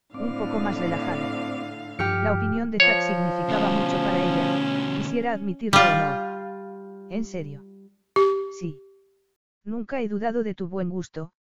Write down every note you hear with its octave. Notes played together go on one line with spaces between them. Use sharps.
A2 D3 C4 D5 F5
G2 F3 G4 F6 C#7
F3 C#5
D2 B2 C#4
G3 F4
G4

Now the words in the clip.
un poco más relajada. La opinión de Zack significaba mucho para ella, quisiera admitirlo o no. ¿En serio? Sí. Nunca he dudado de tu buen gusto,